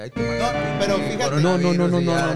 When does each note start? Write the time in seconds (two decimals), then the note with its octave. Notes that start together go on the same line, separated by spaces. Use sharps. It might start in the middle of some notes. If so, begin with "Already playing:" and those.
0.16 A#1 A#3 D5 C7 C#7
0.53 B2 D3 E3 G#3